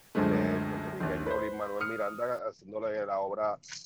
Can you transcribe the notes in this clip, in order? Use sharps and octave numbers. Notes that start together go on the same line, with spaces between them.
C#2 F#2 D3 F3 G#3 A3
A#1 D#2
B4 C5
D#6 F6 C#7